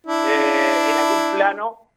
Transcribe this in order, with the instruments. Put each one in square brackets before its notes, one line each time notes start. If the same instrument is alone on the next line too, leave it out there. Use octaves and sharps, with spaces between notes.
[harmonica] D4 E4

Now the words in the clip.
eh, en algún plano